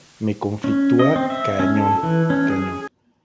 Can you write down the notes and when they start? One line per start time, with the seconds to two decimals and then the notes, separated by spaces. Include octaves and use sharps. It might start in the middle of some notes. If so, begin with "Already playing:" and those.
0.64 C#4
0.99 D#5
1.16 C4
1.30 E5
1.60 C#4
1.76 A4
2.03 E3
2.30 C#4
2.50 G#4